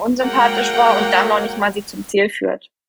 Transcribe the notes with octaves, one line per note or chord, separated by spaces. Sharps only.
F#3 G#3 A#3 F#5 G5